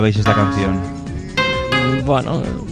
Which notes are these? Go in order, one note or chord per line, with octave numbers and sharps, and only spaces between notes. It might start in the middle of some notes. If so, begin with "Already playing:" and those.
C#3
C5
G#4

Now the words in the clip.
veis esta canción. Bueno,